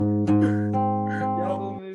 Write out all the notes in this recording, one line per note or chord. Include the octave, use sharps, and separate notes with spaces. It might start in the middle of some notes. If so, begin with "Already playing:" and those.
Already playing: G#2
G#2
C4
C4